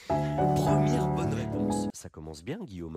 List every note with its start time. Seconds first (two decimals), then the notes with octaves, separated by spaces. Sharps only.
0.10 D2 E5 G#5
0.38 D3 F#3 D5 F#5
0.66 D2 E5 G#5
0.95 D3 F#3
1.24 A2
1.52 G#3 B3 D4
1.70 G#5